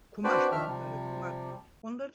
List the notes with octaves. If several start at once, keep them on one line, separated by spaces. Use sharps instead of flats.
C4 D4 F#4 B4 C5 D5
D#3 F3 D4 E5 F6
C3 F3 G3